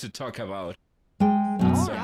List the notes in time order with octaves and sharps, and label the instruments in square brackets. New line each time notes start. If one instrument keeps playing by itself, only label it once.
[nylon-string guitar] G#3 G5
F#2 B2